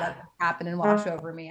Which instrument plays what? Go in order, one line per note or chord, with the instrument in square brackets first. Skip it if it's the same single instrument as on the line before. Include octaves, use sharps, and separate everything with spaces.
[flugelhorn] G#3